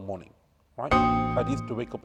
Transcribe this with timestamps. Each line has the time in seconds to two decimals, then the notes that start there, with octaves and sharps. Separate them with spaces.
0.91 A1 A#3 C4 D4 F#4 D#6 C#7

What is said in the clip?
morning, right? Hadith to wake up